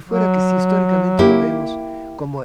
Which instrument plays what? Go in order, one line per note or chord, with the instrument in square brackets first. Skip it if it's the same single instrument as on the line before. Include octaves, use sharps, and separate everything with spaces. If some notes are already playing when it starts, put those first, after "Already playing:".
[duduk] F#3
[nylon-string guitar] A#3 E4 G4